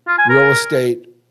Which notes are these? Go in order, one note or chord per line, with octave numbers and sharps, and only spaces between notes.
F4
G#5
A#4